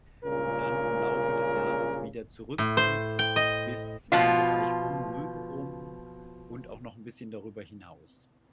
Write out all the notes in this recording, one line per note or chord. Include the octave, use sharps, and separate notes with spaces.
C#2 G2 A#2 C#3 A#4
A2
C5
G5
D#5
B2 F3 F4